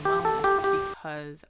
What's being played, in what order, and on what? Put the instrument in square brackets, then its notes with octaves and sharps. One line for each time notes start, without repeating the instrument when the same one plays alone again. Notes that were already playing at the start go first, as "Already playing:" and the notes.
[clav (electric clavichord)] G4
A4
G4
G4